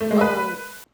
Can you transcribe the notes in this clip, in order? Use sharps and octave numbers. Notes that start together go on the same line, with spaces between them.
A3
G#3
B4